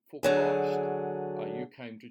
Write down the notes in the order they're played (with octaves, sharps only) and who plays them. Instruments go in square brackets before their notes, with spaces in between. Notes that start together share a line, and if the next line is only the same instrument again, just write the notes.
[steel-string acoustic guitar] D3 F#3 G#4